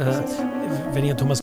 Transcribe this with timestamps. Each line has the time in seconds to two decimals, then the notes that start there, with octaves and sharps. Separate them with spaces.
0.07 C4 D4
0.22 C4 D4
0.38 B3 C#4
0.54 C4 D4
0.70 C#4 D#4
0.86 D4 E4
1.02 C#4 D#4
1.17 B3 C#4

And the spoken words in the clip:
äh, wenn ich an Thomas